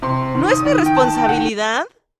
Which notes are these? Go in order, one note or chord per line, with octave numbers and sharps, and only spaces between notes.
C3 C6
D#3
D#6
D#3
G5
D#3 A5
G5
D#3 F#5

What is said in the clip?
No es mi responsabilidad